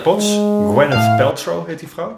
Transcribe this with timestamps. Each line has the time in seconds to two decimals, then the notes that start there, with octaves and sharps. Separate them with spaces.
0.14 G#3
0.92 A2 F5